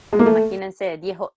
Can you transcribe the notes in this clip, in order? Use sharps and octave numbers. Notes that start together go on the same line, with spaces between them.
G#3
A#3
A3